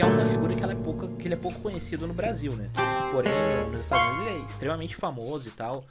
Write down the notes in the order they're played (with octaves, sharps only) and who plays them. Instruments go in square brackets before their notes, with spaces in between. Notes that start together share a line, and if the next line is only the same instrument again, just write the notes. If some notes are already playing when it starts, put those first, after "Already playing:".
[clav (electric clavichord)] A#2 D3 F#3 A3 A4
[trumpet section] C4 [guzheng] G4 G5 A5
[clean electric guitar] G#3 [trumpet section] C#4 A4 C#5
[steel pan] F5 C6 C#6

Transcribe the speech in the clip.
é uma figura que, ela é pouco, que ele é pouco conhecido no Brasil, né? Porém, no, nos Estados Unidos ele é extremamente famoso e tal.